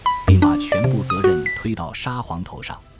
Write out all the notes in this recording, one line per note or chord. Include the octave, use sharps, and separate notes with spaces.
B5
F#2
D4
D5
C3
D#6
F#4
B6